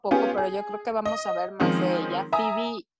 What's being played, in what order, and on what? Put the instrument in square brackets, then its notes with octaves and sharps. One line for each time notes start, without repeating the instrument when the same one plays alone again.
[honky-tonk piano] B3 C#4 F4 G4 G#4
G#4
D#5
D#3 F3 G#3 C4 C#4 D#4
E5 G#5 A#5 D#6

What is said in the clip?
poco, pero yo creo que vamos a ver más de ella, Phoebe